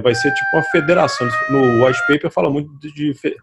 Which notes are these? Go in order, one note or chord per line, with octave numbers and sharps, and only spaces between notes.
G5
F5
F5
C#5
D#5
D#5
D#5
D#5
F5